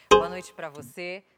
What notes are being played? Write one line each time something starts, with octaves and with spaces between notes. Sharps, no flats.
G#4 C5